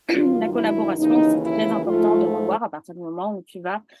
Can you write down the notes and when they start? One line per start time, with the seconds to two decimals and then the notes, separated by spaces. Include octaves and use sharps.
0.10 G2 D#3 F#3 F4
0.54 E4
0.98 D#2 C#3 E3 D#4
1.42 E4
1.85 G#2 F3 A3 F4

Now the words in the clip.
la collaboration, c'est très important de revoir à partir du moment où tu vas